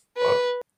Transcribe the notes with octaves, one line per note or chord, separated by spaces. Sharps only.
B4